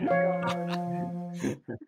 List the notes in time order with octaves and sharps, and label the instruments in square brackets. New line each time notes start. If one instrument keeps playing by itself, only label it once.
[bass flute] F3 [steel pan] C#5 F5